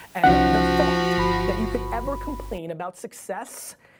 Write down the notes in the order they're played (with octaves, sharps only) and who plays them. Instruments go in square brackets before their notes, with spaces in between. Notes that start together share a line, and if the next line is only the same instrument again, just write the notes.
[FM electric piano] C2 C#4 D#4 [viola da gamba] F3 F#4 [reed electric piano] F#5
[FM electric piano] G1 B5